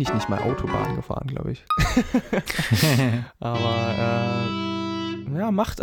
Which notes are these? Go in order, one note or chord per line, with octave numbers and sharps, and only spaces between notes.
F#3 A3 D4 E5 F#5 A5
G#5 A#5 C6 F#6
D#3 G#4 G#5
F#3 D5
F#2 C3 F#3 B5
F#4 A#4 A5
D#6
G2 B2 E4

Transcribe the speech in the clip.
ich nicht mal Autobahn gefahren, glaube ich. Aber äh, ja, macht,